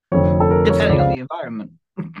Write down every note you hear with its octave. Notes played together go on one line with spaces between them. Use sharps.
F1 F2 D3 F3 C#5
A4
A#4
C#5
C#2 C#3 F3 D5
F5